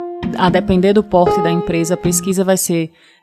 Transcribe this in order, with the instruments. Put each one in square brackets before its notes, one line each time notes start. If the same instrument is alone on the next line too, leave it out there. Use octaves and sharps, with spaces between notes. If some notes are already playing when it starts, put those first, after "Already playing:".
Already playing: [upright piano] F4
[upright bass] A#3
G#3
[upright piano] G#4
[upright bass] F3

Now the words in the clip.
a depender do porte da empresa, a pesquisa vai ser